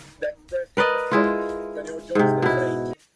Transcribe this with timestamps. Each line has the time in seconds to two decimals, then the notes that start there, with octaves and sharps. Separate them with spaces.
0.77 A#4 B4 D5 D#5
1.12 G#3 E4 F4
2.15 G#2 C3
2.42 B2 E4